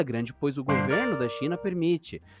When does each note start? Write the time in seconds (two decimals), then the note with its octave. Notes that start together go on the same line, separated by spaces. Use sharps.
0.68 G2 D3 C5 D5 F5
0.90 A#4 D5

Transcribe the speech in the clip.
é grande pois o governo da China permite.